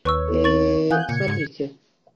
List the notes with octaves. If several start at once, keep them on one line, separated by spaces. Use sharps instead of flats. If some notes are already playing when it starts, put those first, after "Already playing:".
D#2 B4 C#5 C#6 E6
B3 E4 A4
C4 C#6 A6 F#7
E3 F5 F#5 G#5 D#6 F#6 G6
A#2 C#3 G#6 C#7
G#2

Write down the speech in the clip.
Э, смотрите,